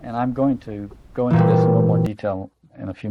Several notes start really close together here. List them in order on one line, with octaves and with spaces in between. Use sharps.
E3 A#2 C4 G3